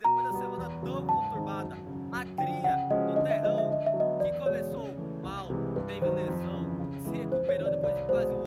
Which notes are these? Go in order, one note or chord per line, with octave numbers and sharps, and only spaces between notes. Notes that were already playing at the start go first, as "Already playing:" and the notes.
B2 A#5
G3 B3
E2
C#3 F#3
G#2 A5
D#3 G#3 C4 D#4
F#2
C#3 F#3
F#2
D3 F3 G5
C#3 F#5
F3 G#3 C#4 F#4 D#5
D3 D#5
E5
F3 G#3 D#5
E5
D3 D#5
E5
F#3
B3 D#5
E2 D5
B2 G#3 C#5
C#3
E3 A3
C2
C3 E3 G#3
G2 B4
D#3 F#3 C5
F2
C#3 E3
C#3
E3 G#3 B3 E4
F2 C5
C#5
C3 D#3
D5
C2 D5
B2 G#3 C5